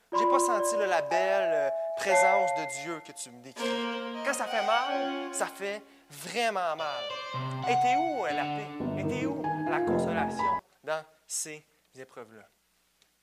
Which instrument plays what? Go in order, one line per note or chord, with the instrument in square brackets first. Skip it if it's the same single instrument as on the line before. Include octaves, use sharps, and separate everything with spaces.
[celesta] F4 D5 B5 C6
D5
E5 G#5
C#5 F5 A5 C7
[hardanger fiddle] A#3 C5
D#5
F#5 G5
C#4 F4
[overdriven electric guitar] D5
C5
C3
F#5
D3
[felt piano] G1
D#3
D#3
G#5
F4
F1
G#5
B5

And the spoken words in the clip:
n'ai pas senti la belle euh, présence de Dieu que tu me décris. Quand ça fait mal, ça fait vraiment mal. Était où euh, la paix? Était où la consolation dans ces épreuves-là?